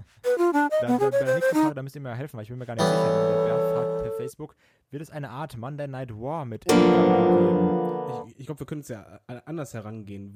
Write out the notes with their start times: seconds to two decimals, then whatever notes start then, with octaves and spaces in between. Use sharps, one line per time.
0.25 B4
0.38 F4
0.53 D4
0.71 D#5
0.87 B3
1.00 G#4
1.12 C#5
1.26 C5
1.40 C5
1.54 D#4
2.79 E3 G3 B3 A4 C#5
6.69 D3 F3 F#3 A#3 B3 D4 F4